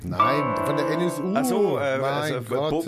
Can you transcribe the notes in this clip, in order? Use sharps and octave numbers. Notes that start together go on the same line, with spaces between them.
E3 D4 E4 C5 C#5 D6